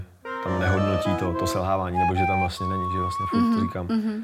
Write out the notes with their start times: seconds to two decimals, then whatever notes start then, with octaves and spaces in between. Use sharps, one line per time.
0.25 C4 A#4 C5
0.47 G#2 F3 D5
0.61 F#5 G#6
0.77 D#5 E6
1.05 B3 E4 G#5
1.34 B2 C5
1.95 G#5
2.16 G5
2.57 C#6